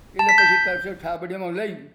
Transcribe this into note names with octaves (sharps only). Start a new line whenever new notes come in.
A5
B6
G6